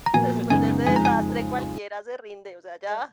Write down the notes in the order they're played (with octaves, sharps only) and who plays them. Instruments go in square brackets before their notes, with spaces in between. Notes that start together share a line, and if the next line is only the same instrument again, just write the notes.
[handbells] A#5
[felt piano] A#2 F3 B3 F#4 A#4 [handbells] G#5
[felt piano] F#2 C#3 G#3 B3 D#4 [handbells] G#5
[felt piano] F2 F3 G#3 D#4 [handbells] G#5
[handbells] A#5
G#5